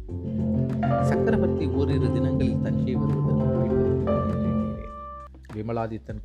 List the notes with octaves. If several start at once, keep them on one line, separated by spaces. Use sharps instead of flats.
F2
F1
F1
C3
F1
C3 F5
D5
F1 C5
A4
F2 G4
F1
F2
F2
F2
D3
D3 C4
F2
F1
D3
F1
F1
D3
D3
F1
C3 C4
F1 F4
C3 G4
F2 A4
F1
D5
F1
F1
F1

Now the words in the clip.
சக்கரவர்த்தி ஓரிரு தினங்களில் தஞ்சை வருவதற்கு வாய்ப்பிருக்கிறது என்று எண்ணுகிறேன். விமலாதித்தன்